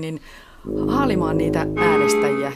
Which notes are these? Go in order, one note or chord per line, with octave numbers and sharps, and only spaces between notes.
G#1
G2 A3 G#4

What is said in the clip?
niin haalimaan niitä äänestäjiä.